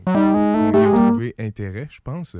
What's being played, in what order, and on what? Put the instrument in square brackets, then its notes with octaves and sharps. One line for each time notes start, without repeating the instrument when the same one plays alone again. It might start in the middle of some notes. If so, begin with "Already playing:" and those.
[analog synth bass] F#3
[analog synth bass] G3 [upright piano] D#4
[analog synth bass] G#3 [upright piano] D#4
[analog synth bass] A3 [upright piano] D#4
[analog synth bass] A3 [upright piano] G4
[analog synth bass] G#3
[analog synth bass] G3 [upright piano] A#3